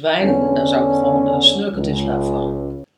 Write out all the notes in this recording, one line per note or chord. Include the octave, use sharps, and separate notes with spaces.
E2 D3 C#4
C#2